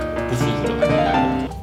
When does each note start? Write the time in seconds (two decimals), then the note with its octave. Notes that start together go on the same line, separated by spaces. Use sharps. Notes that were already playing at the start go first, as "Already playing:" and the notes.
Already playing: A#2 D#4
0.16 A#2
0.41 D3
0.64 A#3
0.82 D5
0.89 D3 D#5
0.98 F5
1.06 G5
1.14 C3 F5 A5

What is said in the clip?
不舒服的环境下工作。